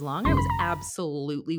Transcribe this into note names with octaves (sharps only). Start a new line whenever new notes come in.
G#1 F#2 C#3 C6
B5
A#5
B5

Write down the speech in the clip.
long. I was absolutely